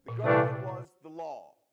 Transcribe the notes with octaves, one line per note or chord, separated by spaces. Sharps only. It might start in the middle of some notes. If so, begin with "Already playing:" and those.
A#2
G2 C3 E3 A3 D4